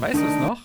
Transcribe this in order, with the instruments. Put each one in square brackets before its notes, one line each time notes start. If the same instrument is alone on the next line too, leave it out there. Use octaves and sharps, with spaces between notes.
[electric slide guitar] D#3 A3 D#4 A#4 [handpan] D4